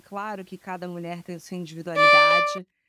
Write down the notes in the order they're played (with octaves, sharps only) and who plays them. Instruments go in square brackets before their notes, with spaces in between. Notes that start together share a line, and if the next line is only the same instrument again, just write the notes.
[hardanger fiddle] D5